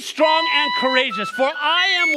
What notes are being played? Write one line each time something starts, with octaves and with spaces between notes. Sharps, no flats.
B5
E6
F#6
G#6
F#6
B6
C#7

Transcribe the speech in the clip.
strong and courageous, for I am